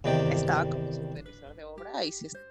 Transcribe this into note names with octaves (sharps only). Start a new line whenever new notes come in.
E2 C3 D#3 G4 D5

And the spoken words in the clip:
Estaba como supervisor de obra, ahí sí